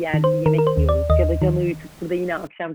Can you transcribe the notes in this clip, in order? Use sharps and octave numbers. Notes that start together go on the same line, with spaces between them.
D#3
C5
D#3 A#4
A#4
C5
D#2
D5
D#2 D#5
D#3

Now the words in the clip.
yerde bir yemek yiyoruz. Ya da canı uyutup burada yine akşam